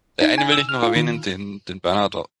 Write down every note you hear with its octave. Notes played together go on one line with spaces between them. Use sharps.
D#4
G#5
E6
F6
F4
D#3